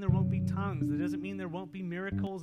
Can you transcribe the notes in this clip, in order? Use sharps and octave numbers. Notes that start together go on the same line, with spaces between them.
G2 C3 D#3 F#3
D4
G2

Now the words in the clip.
there won't be tongues. It doesn't mean there won't be miracles